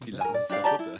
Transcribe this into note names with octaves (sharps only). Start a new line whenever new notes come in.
A#4 G#5
D5
D4 G4 D5 F5
G4 D5 A5 A#5
E4